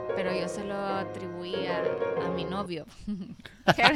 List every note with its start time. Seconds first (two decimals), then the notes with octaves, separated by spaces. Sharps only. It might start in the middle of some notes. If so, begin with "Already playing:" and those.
Already playing: C2 A#2 F#3 F#4 C5 D#5
0.09 A#4 C#5
0.26 F2 D#3 F#3 C5 D#5
0.89 G#2 F3 C5 D#5
1.53 F2 C#3 F#3 A#4 C#5
1.69 C5 D#5
1.85 A#4 C#5
2.01 A#4 C#5
2.17 D#2 C#3 F#3 G#4 C5